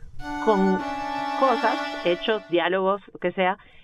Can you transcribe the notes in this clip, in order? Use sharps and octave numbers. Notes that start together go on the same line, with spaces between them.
D4 F#5
C#4 D4 E5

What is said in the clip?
con cosas, hechos, diálogos, lo que sea,